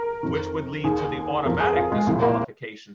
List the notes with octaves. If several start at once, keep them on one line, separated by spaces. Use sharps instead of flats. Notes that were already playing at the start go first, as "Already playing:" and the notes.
Already playing: A#4
F2 D#3
D#2 D#3 G#4
F2 F3 A#4
G#4
F4
G#3
C2 A#2 F3
A#3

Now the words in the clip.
which would lead to the automatic disqualification.